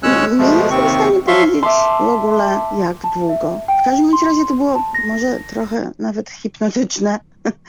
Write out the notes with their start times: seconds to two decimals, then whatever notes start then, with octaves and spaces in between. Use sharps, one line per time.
0.03 D#2 G#3 C#4 C#5 E6 F#6
0.39 B2 F3 G#3 A3
0.70 D#2 C3 D#3 C4 C#6
1.28 F3 F#3 E5 F5 C6 C#6
1.63 E5 A5 C6 D6
3.04 A5
3.29 E5
3.68 G5
4.13 C6
4.75 A5
4.95 A#6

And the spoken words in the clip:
N- Nie jestem w stanie powiedzieć w ogóle jak długo. W każdym razie to było może trochę nawet hipnotyczne.